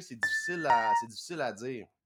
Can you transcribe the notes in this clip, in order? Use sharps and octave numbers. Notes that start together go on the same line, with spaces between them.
A6
A#5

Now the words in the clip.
C'est difficile à, difficile à dire.